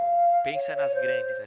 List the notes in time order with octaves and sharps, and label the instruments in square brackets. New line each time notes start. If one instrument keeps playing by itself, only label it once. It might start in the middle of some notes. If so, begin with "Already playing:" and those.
Already playing: [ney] F5
C#5
C#5
C5